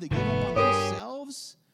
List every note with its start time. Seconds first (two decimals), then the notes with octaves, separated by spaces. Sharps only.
0.11 F1 G#2 D#3 A3 B3
0.56 G2 G4 G#4 A#4 C#5 D#6